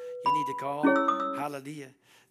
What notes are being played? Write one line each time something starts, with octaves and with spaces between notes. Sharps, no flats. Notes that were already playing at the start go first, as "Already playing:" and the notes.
Already playing: B4
B5
C#4 E4 G#4 C#5
E6
D#6
E6